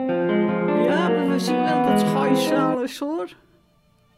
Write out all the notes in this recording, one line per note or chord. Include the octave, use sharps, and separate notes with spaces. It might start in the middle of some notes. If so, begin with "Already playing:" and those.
Already playing: C4
F3
G#3
F3
D4
F#3
A#3
F#3
B3
E3
G#3
E3
C4
D#4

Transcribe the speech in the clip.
Ja, maar we zien wel dat Gijs zaal is, hoor.